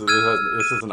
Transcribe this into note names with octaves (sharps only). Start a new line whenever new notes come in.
E6 F6 G#6 D#7
D#7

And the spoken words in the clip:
this, this, this isn't